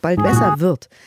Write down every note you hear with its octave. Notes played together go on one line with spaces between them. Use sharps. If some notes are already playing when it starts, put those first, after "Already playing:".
G#2 G#4
F#4
A#2 G#4